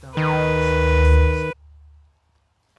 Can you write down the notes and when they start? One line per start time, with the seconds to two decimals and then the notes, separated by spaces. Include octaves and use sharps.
0.17 D#3 B4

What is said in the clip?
them in its blessings.